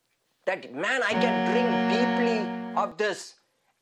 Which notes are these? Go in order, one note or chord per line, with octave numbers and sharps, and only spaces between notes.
F#3 A#3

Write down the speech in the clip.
that man, I can drink deeply of this